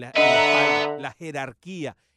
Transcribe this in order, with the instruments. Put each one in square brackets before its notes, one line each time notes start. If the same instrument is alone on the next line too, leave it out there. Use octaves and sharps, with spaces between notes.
[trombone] D3 [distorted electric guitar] B3 [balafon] D4 D#5 [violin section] E5 F#5 A#5